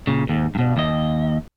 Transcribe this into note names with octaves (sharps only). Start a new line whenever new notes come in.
A#2 C#3
D#2
G2 B2
D#2 D#5